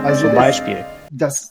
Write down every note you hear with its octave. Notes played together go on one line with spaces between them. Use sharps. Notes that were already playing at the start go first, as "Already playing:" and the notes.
Already playing: D3 G#3 C4
D5
D5
D#5
F5